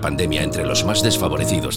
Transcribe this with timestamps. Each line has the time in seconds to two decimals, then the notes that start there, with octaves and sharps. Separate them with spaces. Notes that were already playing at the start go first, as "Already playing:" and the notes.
Already playing: G#2
0.09 D#3
0.26 F#3
0.43 G#2
0.59 G#2
0.76 D#3
0.92 F#3
1.09 G#2
1.26 G#2
1.43 D#3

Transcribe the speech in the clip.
pandemia entre los más desfavorecidos